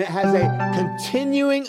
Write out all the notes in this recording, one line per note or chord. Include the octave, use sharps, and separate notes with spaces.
G3 G5
B2 G5
G3 A5